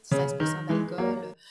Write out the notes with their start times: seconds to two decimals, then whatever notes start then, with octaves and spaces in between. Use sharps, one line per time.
0.11 C#3
0.40 D#3
0.69 E3 G#3
0.98 F#3 A#3